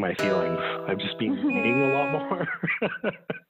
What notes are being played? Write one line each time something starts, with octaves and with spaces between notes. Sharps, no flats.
E3 E4 G4 D#5 F#6
C#4 D#7